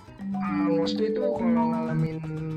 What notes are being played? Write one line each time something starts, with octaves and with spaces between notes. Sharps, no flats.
G3
F#5
D4
B4
G#3
A4
D5
A#3
A#5
F#3
D#3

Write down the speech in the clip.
uh, mostly itu kalau ngalamin